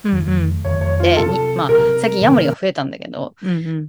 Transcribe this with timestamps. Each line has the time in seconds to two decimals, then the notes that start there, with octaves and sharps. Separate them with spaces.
0.12 F2 D#3 F#3 A3
0.65 F2 D#3 F#3 A3 C#5
0.81 C#5
1.00 F4
1.17 C3 F#3 C4 A4
1.69 C3 F#3 C4 A#4
2.21 C3 D#3 A#3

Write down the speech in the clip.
うんうん。で、にまあ、最近ヤモリが増えたんだけど、うんうん。